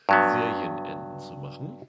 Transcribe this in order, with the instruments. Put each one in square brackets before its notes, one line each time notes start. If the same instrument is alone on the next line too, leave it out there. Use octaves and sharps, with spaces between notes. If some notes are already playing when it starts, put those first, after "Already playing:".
[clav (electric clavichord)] G2 F#3 B3